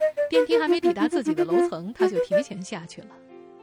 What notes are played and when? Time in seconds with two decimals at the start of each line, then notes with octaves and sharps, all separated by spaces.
0.01 D#5
0.17 D5
0.34 B4
0.51 A#4
0.68 F4
0.83 F4
1.00 D#4
1.12 F4
1.25 D#4
1.37 F4
1.50 F4
2.00 F#4
2.16 B4
2.32 D5